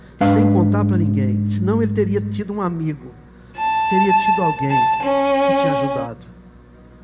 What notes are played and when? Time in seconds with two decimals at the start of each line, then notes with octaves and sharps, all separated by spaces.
0.21 G#2 D4 B4 F5
3.57 A5
4.70 A5
5.03 C#4